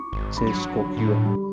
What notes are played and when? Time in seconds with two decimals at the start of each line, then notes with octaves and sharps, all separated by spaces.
0.13 G#1
0.47 F#3
0.97 A2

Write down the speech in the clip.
se escogió